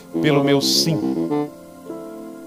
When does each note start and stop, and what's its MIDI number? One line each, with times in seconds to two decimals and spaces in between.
0.14 0.29 40
0.30 0.42 49
0.44 0.57 49
0.61 0.70 36
0.74 0.82 37
0.86 0.98 44
1.01 1.10 36
1.15 1.25 40
1.30 1.43 50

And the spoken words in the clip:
pelo meu sim.